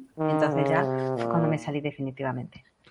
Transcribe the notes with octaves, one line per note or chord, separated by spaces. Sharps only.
D#3
C#3
C3
A#2